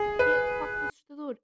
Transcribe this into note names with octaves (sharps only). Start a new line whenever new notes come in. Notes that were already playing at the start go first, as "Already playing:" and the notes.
Already playing: G#4
B4